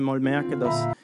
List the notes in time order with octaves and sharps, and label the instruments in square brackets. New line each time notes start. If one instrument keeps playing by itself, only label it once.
[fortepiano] D#3 [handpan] F4
[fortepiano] C4
[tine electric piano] D3 F5
[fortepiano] F2 A#5 B5 [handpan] A#2 E5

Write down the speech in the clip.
mal merken, dass